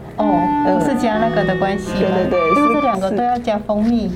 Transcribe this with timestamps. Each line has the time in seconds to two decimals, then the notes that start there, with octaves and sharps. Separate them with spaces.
0.20 D4
0.88 B3
1.14 E3 F#4
1.84 A2 F3 G#3
2.33 D6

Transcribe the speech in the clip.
哦，不是加那个的关系。对对对，因为这两个都要加蜂蜜。